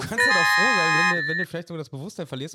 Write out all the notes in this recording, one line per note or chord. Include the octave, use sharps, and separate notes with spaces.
B4 A6 A#6
G#5 C6 D#6